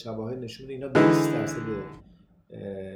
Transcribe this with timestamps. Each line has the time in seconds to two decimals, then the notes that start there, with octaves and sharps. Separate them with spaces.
0.95 D3 E3 G#3 D#4 E4